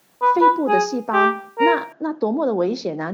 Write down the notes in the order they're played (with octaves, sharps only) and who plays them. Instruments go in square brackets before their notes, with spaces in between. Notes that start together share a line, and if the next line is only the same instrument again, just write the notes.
[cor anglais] B4
B4
G#4
G4
A#4